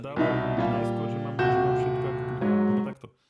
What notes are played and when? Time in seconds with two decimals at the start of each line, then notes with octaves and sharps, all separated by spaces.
0.16 C2 B2 D#4 E5
0.57 A#2 G3 F4
1.39 D#1 C3 F#4 G6 E7
2.41 G#2 F#3